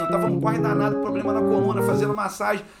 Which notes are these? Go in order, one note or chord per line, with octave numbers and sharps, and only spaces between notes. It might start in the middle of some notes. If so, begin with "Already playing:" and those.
Already playing: E5
F3
C#3
E3
C#3 G#4
C#4
C#4
C#4
C#4 G4
G3
A#2
G3 A#4
C#3 G#4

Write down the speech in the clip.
Eu tava num corre danado, problema na coluna, fazendo massagem.